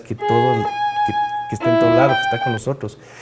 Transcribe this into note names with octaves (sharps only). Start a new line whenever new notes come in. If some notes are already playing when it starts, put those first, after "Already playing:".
G#4
G#5
E4
G5